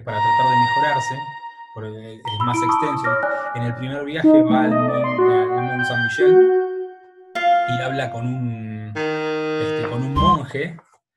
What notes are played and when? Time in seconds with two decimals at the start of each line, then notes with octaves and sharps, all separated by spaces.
0.11 A#5
2.25 A#5 G7
2.40 B5 E6
2.54 E4 B5 D7
2.69 A5 C#6 D#6 E6
3.04 C#5 D6 F6 A#6
3.23 D5 G#5 F#6
4.24 D#4
4.49 A3
4.71 D#5
4.88 D5
5.04 C6
5.18 F#4
5.57 G5
5.79 G6
6.20 F#4
7.35 F4 F5
8.96 D#3
10.16 D#2 C#3 G3 C6